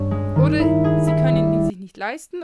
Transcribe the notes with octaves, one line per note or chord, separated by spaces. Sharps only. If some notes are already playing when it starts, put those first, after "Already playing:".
Already playing: G2 C#4
G#3
D#3
E4
G#4
E4
G3